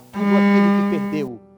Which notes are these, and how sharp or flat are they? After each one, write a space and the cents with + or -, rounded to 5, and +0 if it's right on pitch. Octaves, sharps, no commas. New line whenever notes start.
G3 +45